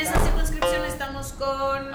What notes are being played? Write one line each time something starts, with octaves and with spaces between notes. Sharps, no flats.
F3